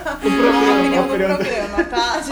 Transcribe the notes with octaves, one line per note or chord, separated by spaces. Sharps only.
C#4 G#4